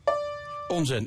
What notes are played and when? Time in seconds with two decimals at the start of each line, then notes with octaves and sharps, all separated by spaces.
0.07 D5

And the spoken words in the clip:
Onzin.